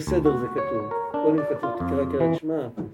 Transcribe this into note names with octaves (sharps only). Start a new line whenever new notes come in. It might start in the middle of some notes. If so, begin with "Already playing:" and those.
D2
F#4
C#5
A#4
D4
D5
F4
F2
E3